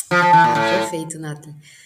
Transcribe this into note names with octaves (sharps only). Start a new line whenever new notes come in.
F3
F3
E3
A#2
A2